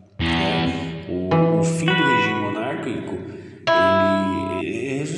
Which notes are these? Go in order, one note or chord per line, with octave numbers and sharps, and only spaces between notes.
E2
E3
F#4 B4
E4